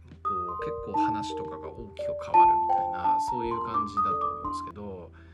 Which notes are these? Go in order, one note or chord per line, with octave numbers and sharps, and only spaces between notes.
G4 D#6
C6
A#4 D5
D#4 A5
G4 A#4
G4
D5
F4 A5
C5 G5
D4 A5
A#5
F4 A#4
C6
D4 D6
D#6
A4 D5
D6
D4 C6